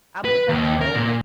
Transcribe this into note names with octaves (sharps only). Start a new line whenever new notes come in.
B4
D#2
A#4
A#2